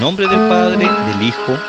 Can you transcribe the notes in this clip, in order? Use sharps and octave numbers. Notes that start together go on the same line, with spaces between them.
A3
G#3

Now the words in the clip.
nombre del Padre, del Hijo